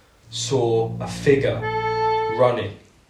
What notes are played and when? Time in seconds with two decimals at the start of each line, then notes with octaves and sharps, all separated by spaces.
0.25 A#1
1.62 A4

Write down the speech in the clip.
saw a figure running